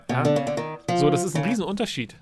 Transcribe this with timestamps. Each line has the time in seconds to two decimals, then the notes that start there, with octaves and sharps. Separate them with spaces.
0.09 B2
0.25 D3
0.36 C#3
0.47 D3
0.57 D#3
0.88 F3
1.35 C#3